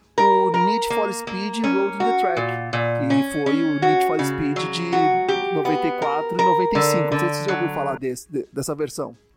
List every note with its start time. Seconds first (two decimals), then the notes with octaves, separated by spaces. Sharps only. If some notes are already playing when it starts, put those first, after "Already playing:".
0.18 A#4
0.54 A#4
0.90 A#3
1.27 A#3
1.64 C#4
2.00 F#4
2.37 A#2
2.73 A#2
3.10 C#4
3.46 C#4
3.82 F#4
4.19 C#3
4.56 F#3
4.93 F#4
5.28 G4
5.65 B3
6.02 A#4
6.39 A#4
6.75 D3
7.12 D3
7.48 F#3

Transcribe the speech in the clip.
o Need for Speed Road in the Track, que foi o Need for Speed de 94 e 95. Não sei se você já ouviu falar desse, de- dessa versão.